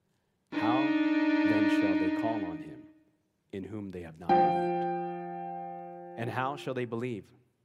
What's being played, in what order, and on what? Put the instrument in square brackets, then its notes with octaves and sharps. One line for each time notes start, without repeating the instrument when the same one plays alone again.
[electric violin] D4 D#4
[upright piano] F3 G5